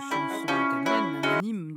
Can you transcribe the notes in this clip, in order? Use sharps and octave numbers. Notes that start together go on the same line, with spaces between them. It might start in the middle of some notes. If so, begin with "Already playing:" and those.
Already playing: C#4
G3 A3 E4
F#3 G#3
F3 G3 C#4
E3 F#3 E4
F#3 G#3 C#4